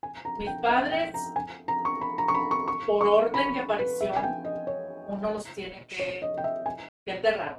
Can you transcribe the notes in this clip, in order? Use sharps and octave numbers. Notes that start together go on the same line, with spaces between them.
G#5
A#5
G5
E5
G5
A#5
G#5
A#5
C#6
B5
A#5
C#6
B5
C#6
C#6
C#6
B5
B4
E5
G#5
G5
D#5
C#5
C#5
D#5
G5
E5
G#5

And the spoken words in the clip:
Mis padres, por orden de aparición, uno los tiene que, que enterrar.